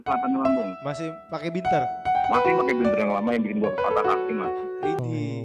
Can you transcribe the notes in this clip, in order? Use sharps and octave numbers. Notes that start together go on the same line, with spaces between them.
F#5
E5
F#5
F#5
G5
F#5
B4
F#4
D5
C#5
B4
A4
F#4
F#4
G4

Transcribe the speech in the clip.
selatan Lampung. Masih pakai binter? Masih pakai binter yang lama yang bikin gua patah kaki masih. Ini.